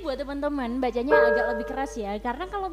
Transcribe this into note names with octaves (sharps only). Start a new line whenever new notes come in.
A4 A#4 D5 A#5 D#6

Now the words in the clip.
buat teman-teman bacanya agak lebih keras ya, karena kalau